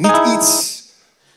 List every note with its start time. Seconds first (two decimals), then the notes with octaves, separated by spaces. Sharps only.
0.04 D#4
0.09 G#4
0.14 E4